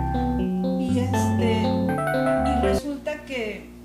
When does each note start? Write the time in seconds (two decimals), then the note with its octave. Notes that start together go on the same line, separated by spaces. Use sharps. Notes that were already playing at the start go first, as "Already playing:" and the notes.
Already playing: C2 C3 E3 G5 A5
0.14 B3
0.39 F#3
0.64 C4
0.89 G2
1.13 A3 A5
1.39 F#3
1.64 C4
1.89 D3 G5
1.98 E5
2.07 F#5
2.14 C4
2.26 E5
2.38 D2
2.45 E5
2.63 G3 E5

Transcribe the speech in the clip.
y este y resulta que,